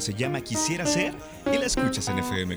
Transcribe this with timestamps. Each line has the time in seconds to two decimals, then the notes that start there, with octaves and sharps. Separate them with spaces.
0.23 F4
0.55 D#4
0.85 D4
1.46 C#4
1.77 C4
2.07 B3